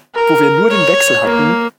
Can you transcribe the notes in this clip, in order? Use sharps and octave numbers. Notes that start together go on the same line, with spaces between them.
A#4
C#5
A#3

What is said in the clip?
wo wir nur den Wechsel hatten